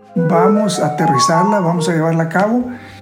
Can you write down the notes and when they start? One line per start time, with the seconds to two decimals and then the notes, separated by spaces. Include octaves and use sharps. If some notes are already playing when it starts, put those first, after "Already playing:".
0.16 B4
0.33 A4
0.55 D#5
0.75 F#5
0.98 G#5
1.14 C#6
1.32 A5
1.46 A#5
1.76 A#4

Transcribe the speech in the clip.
Vamos a aterrizarla, vamos a llevarla a cabo